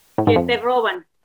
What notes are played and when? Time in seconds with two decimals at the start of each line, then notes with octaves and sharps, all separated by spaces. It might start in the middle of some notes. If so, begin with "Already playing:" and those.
0.18 A2
0.27 G#2
0.36 F2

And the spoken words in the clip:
que te roban,